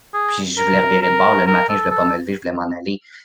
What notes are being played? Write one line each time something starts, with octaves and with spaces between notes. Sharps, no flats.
G#4
A#4
A#4
A#4
A4
A4